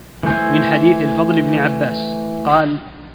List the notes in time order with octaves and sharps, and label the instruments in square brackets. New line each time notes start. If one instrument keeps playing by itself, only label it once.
[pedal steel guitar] E3 A3 C5 G#5